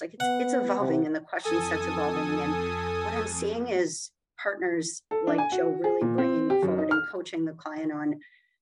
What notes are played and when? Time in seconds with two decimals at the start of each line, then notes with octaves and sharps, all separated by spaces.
0.20 B3 F#5
0.79 C3
1.44 F2 A4 G#5 D#6
5.11 A4
5.27 D4
5.38 G#5
5.52 F#4
5.84 G#4
6.01 A#2
6.18 C4
6.50 G4
6.63 F#2
6.78 D#4
6.91 F6